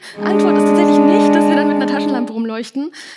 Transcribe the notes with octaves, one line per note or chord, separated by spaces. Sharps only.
G#3 D4